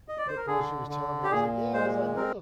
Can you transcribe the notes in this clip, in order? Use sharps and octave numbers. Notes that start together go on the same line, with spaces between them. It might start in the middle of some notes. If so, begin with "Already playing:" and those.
D#5
D5
C5
A#4
D3 G#4
D3
G4
A#2 G#4
G#3 C5
C4 A#4